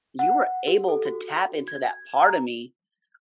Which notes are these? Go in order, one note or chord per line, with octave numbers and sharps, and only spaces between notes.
F#5
G4
A4
F#4
G#6
A#5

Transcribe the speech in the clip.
You were able to tap into that part of me